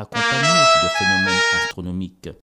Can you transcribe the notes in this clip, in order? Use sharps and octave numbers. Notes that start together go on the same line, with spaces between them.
A#3
E5
G#5
A#4